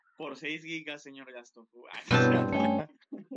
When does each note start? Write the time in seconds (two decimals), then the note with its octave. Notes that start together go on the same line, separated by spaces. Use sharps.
2.11 G2 B2 B3 C4 E4 C#5 A5
2.53 A3 C#4 G5 G#5